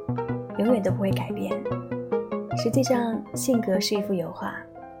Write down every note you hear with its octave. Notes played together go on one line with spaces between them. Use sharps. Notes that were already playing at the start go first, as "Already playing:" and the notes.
Already playing: G#4
B2
A#4
B2 B4
G#3
F5
G#3 D#5
B2
B2
G#3
G#3 C#5
B4
B2 C#5
B2 B4
G#3 A#4
G#3 C#5
B2 F5
D#5
B2
F5
G#3
G#3
B2
B2 F5
G#3
G#3 D#5